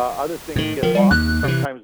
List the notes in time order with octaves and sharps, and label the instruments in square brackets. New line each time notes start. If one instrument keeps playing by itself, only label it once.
[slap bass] A2 D#3
[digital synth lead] D#3 [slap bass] F3
[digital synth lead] G3
[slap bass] D#2 [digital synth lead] F#6
[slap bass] C3 E3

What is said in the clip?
other things get lost, and sometimes